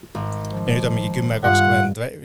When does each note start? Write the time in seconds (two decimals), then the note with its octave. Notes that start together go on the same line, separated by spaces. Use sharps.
0.15 G#1
0.51 F3
1.44 G2 F4 F#5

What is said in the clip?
ja nüüd on mingi kümme, kakskümmend